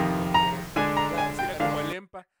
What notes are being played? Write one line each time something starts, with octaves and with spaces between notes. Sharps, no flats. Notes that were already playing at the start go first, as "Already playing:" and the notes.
Already playing: F2 C3 D#3
A#5
D3 G#3 D4 G#5
A#5
G#5
G5
D3 G#3 D4 F5